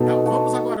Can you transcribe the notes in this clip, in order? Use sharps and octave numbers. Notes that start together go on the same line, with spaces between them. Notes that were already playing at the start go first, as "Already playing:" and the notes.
Already playing: B2 D#4 F#4 A4
F#4 A4